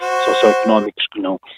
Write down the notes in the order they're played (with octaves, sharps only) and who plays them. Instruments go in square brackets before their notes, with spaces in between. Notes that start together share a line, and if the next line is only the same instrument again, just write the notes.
[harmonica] F#4 C5